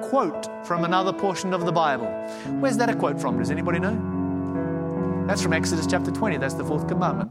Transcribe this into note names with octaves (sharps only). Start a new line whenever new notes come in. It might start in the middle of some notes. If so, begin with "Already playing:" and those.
Already playing: A3 B4
E5
E4
B4
A3
E5
C#3
E3
F#2
F#2
C#3
E3
F#2
F#2
C#3
E3
E2
G3